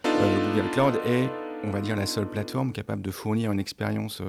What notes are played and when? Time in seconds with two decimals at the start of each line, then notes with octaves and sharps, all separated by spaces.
0.04 B3 D4 D#4 F4 A4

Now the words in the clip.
euh, Google Cloud est, on va dire, la seule plateforme capable de fournir une expérience